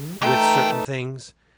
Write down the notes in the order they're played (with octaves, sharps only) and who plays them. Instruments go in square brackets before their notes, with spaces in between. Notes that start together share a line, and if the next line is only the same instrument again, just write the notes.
[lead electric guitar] E3 G5 [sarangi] A3 [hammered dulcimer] D#4 A#4 B4